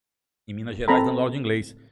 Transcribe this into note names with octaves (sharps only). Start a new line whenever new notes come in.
C4 A4 A#5 B5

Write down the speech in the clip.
em Minas Gerais dando aula de inglês.